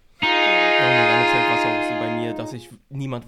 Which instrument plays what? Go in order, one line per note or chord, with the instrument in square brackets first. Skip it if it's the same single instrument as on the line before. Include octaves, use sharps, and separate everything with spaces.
[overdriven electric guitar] D#4 [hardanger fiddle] F4 G#4